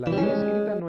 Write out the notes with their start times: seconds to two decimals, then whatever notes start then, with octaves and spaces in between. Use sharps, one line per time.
0.07 E3
0.12 G3
0.18 C#4
0.23 G#3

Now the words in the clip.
la ley escrita no